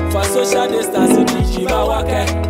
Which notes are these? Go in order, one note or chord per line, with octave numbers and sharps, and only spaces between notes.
G3
G#1 B3